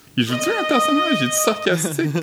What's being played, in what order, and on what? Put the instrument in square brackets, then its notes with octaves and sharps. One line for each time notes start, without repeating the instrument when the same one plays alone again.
[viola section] D#5